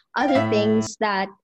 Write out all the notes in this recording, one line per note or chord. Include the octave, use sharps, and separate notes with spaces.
G5
F5
A2 E5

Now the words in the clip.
other things that